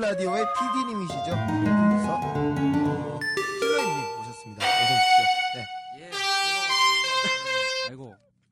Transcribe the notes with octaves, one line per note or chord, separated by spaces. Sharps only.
C#5
F5
D#6
C6
F5
A2
D#4
G#3
B3
G#5
D2
D3
C#4
D4
D3
A6
G4
A#4
A5
F#5
G4
C6
C5
C5